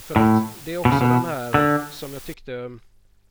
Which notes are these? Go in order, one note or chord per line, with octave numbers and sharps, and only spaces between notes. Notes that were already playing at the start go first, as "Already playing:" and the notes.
A2
B2
C#3
B2
D3